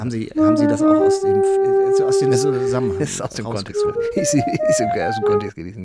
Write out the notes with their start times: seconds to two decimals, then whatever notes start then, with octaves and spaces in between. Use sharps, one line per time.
0.35 D#4
0.57 D4
0.78 D#4
0.99 G4
1.20 G4
3.74 G#4
3.95 A#4
4.16 D5
4.38 F5
4.59 D#5
4.80 F5
5.01 G5
5.22 G#4